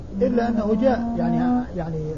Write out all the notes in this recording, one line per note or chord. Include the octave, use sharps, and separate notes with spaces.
G3
A3
G#3
A3
A#3
A#3
B3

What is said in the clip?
إلا أنه جاء يعني يعني